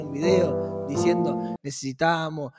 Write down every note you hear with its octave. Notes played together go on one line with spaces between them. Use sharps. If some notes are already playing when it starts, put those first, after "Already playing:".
Already playing: G2 E3 G3 B3 D#4
G2 E3 G3 B3 E4
A2 F3 A#3 F4